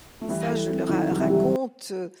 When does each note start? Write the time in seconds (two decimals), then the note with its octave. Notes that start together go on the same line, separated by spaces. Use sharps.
0.21 A3
0.29 E3 G3 E4
0.49 A4
0.69 C4
0.89 D#3 F#3 E4
1.09 F#3 G3
1.19 C3 E3
1.30 G3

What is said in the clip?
Et ça, je le raconte.